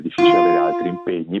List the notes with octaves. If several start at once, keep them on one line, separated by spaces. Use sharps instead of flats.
F4